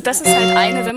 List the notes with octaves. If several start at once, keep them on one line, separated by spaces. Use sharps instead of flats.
F#3 F5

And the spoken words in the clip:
das ja. ist halt eine, wenn